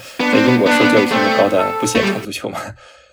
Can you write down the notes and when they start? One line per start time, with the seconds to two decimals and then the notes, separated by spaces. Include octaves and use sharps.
0.20 B3 D4
0.34 C4
0.48 B3
0.66 B3 D4
0.81 B3
0.97 B3
1.11 A3 C4
1.58 A4
1.95 A3
2.03 G3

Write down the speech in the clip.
在英国受教育程度高的不屑看足球嘛。